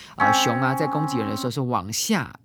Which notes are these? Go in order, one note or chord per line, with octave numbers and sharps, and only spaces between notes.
C4 C#4